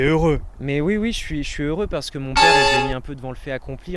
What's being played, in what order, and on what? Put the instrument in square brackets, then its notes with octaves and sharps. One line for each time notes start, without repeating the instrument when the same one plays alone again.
[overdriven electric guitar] C#4 [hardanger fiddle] G#4 [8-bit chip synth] A5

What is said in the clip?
es heureux. mais oui, oui, je suis, je suis heureux parce que mon père, je l'ai mis un peu devant le fait accompli.